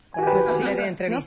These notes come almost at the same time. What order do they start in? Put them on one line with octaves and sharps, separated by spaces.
G#5 F#4 G4 B4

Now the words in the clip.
Con la Pues sí. serie de No, entrevistas.